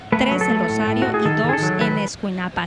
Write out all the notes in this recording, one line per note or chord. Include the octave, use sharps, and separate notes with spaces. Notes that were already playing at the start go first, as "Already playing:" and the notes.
A3 B4
F#3
A4
A3
A2
A2
A2 F#4
G#4
D#3 A4
D#3
G#4
A4
F#3
D#3 B4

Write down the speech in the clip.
3 el Rosario y 2 en Escuinapa.